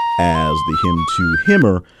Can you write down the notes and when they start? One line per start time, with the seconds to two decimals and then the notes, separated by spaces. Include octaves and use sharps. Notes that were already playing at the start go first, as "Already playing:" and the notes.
Already playing: A#5
0.35 C6
0.72 E6
0.84 C6
0.97 C#6
1.09 E6
1.21 F6
1.34 G6
1.45 G6